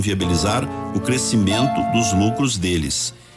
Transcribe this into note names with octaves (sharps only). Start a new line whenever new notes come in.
A#1 F#2 B2 A3 A#3
G#4
D5
E5 F5 A5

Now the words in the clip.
viabilizar o crescimento dos lucros deles.